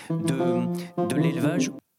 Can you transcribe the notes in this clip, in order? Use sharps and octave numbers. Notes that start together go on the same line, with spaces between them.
E3
E3
F3
F3
D3
E3
D3
C3